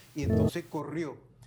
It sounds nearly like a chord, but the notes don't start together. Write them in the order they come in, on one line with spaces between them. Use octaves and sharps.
F2 A2 A3 D#3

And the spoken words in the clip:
y entonces corrió